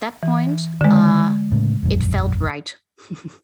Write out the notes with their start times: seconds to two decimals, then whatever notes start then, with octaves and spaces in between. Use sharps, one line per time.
0.23 E3
0.81 D3 D#3 G#3
1.52 A2 C#3
1.83 E1 A#1 F#2